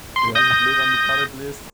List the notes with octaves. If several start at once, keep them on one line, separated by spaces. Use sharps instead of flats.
C6
D#6 G6 A#6